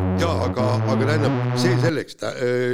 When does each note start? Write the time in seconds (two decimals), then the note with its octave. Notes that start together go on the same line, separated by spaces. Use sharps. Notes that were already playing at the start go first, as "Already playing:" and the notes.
Already playing: F#2
0.59 A2
1.27 C#3
1.34 B2